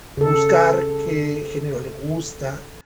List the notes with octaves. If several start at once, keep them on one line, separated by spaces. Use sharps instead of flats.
C#3 A4